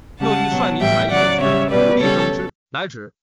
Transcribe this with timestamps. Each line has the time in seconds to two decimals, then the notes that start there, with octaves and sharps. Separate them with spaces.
0.20 C#3 G3 F#5 A5
0.51 B2 F#3
0.80 A2 E3 G3 E5 G5
1.10 C#3 F#3 D5 F#5
1.40 C#3 G3 C#5 E5
1.70 B2 G3 B4 D5
2.00 C#3 G3 A4 C#5